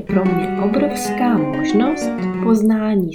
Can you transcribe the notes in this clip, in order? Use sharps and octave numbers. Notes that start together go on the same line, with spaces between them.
G3
F#4
G3
G#3
B3
B3
G#3
D#4
C4
D#4
F#4
D4
A#3
F#3
F#3